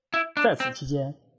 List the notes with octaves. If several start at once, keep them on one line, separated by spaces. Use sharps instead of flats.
E4
D4
C4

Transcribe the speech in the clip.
在此期间，